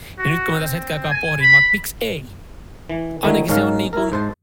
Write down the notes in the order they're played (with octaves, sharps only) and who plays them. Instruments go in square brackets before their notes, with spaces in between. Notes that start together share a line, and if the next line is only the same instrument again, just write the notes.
[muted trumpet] F#4
C4
G#5
B5
[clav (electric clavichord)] E3
D3 D#3 A3 D#4 E4
G#2 C#4 D#4 A#4 F5 A5
E4 A#4
G#2 C5 A5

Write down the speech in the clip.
Niin nyt kun mä tässä hetken aikaa pohdin, mä että miksi ei? Ainakin se on niin kuin,